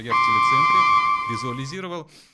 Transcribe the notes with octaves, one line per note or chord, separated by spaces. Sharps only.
C6 D6